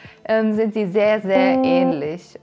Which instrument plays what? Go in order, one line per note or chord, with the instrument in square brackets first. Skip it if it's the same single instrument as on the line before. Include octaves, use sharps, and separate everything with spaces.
[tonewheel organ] C4